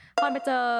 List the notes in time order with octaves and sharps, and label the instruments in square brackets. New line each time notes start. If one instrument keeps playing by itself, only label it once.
[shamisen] F5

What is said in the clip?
พอไปเจอ